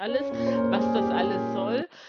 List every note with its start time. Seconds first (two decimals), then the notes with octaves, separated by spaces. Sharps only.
0.07 C#4 C#5
0.31 A#2 C#5
0.47 C5
0.55 A#2 A#4
0.77 G3 G#4
0.96 G4
1.02 C#4
1.13 G#4
1.25 A#2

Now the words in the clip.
alles, was das alles soll.